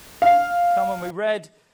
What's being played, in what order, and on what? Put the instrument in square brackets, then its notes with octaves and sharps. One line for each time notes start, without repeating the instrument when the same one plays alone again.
[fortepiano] F5